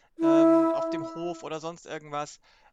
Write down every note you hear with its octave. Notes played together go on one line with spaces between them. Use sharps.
E4